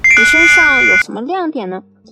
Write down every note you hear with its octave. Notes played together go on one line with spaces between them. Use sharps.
C7
D7
F#6